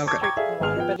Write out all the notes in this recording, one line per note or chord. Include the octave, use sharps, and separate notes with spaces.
A5 C#6 D6 E6 G#6
G5 A#5 C#6 D6 G#6
G#4 A4 D5 E5 F5
G#1 B3 G#4 F6 F7
F3 B3 G5